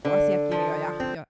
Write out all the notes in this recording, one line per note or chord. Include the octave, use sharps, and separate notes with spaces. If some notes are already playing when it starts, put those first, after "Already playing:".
D3
F3
C4